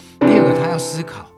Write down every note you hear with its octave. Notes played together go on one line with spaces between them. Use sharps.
C3 E3 D4 G4 B4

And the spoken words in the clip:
第二个，他要思考。